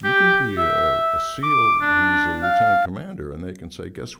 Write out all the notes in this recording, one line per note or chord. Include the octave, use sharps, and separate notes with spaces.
G4
E5
D6
D4
F5